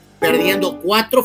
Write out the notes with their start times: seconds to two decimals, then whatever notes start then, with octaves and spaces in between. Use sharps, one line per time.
0.22 G#4
0.29 B3
0.35 D4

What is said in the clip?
Perdiendo cuatro